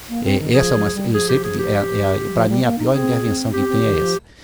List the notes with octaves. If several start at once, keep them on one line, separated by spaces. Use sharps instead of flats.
A#3
C4
D#3
F3 G#4
F3
G3
F3 G#4
G4
G#4
G4
G3
F3
G3
A#3
D#4
C4 G#4
C4
C4 G4
C4
D#3
F3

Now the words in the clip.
é, essa é uma, eu sempre vi, é, é para mim a pior intervenção que tem é essa,